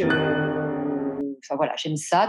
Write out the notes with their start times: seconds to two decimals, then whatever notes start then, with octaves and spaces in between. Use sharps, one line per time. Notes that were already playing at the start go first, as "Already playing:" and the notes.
Already playing: F2 D#3 A#3 A6
0.10 F#6